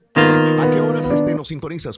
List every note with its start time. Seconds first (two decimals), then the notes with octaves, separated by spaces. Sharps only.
0.16 D#3 A#3 B3 F4
0.63 B3
1.04 B3
1.10 D4